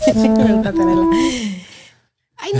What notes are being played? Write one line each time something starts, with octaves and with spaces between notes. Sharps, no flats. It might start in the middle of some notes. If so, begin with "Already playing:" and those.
D#5
A3
E4